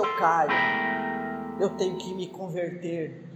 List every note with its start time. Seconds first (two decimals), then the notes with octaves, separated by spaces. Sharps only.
0.02 A4 C6
0.48 E2 G#3 A3 G4 A#4 B5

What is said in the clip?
eu caio, eu tenho que me converter,